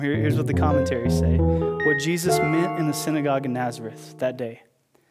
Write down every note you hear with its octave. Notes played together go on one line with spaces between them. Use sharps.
A2
B2
F2
C5
E2
E3
G#4
A#6
D#3 F#4 A4 F5